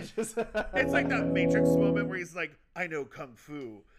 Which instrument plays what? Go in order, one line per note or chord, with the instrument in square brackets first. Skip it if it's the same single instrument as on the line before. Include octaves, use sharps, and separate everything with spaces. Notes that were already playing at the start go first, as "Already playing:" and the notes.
[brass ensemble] E2 B2 C#4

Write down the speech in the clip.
Just, it's like that Matrix moment where he's like, I know kung fu.